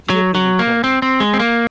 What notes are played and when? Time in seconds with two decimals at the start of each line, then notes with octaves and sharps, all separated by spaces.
0.10 F#3
0.35 F#3
0.59 A#3
0.84 C4
1.02 C4
1.20 G#3
1.34 C4
1.40 A#3